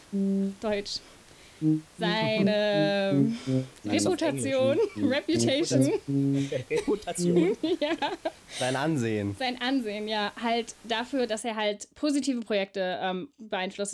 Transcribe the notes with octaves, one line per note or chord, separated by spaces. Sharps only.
G3
D#3
F3
G3
D#3
C#3
C3
G#2
A#2
G#2
A#2
C3
C#3
F3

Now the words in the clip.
auf Deutsch, seine Reputation, Reputation Reputation. ja. Sein Ansehen. Sein Ansehen, ja, halt dafür, dass er halt positive Projekte ähm, beeinflusst.